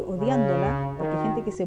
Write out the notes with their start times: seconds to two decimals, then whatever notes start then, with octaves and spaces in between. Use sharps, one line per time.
0.18 C#3
0.98 D#3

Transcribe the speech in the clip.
odiándola, porque hay gente que se